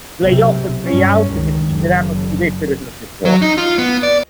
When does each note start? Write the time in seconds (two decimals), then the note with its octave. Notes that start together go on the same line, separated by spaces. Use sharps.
0.21 B1 C3
0.84 G2 C#4
1.30 C#2 D#3
1.66 F#1
3.25 F#3
3.42 D#4
3.58 F4
3.78 B3
4.03 D5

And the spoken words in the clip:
playoff e playout che decideranno scudetto e retrocessione.